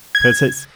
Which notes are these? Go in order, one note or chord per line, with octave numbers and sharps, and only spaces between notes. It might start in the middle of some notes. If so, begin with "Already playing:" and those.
G#6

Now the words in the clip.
Precis.